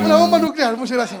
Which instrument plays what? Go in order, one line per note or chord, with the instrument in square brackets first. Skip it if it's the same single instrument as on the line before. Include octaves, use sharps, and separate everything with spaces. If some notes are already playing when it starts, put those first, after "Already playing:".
Already playing: [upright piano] G#2